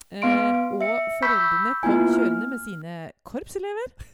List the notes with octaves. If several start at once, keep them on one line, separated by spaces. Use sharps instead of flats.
B3 F5 C6 D7
E5 C#7
B5 C#6 E6 G6 B6
A#3 B3 E4 F4 G#5
F6